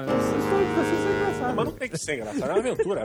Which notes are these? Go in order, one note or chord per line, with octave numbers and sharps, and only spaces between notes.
D#2 G#2 C4 D5